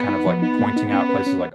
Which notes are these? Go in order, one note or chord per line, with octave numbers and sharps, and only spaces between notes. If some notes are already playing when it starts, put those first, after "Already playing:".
Already playing: B3
D#4
F3
B3 D#4
A#3
D#4
B3 C#4
B4
C#4